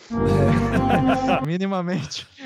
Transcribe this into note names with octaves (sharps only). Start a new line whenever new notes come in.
G1 G2 A#3
A#3
C4
C4